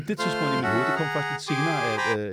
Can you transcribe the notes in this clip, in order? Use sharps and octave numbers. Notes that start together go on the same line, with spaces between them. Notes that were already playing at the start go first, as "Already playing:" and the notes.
A3 F4 C5 C6 F6
C#4 F#4 A4 E5 F#5
G#4 F#5 A#5
G4 G#4 G#5 C6 D6
C5 G5 G#5 A#5 B5 D6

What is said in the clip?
det tidspunkt i mit hoved, det kom først lidt senere, at øh,